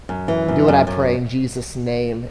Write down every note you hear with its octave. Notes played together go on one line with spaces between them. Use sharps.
F#2
E3
F#2
F#2
F#2